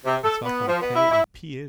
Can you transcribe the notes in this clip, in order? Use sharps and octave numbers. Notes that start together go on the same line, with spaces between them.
C3
A4
B3
F3
B3
E4
E4